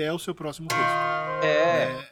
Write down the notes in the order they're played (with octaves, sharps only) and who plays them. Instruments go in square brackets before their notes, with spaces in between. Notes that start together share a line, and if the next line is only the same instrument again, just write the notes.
[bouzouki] D#3 [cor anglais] F4
[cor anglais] C5